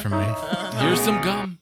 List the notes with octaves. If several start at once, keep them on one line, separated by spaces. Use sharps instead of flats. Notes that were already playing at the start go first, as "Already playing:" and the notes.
D#4 C#5 E5
C#2 B2 G#4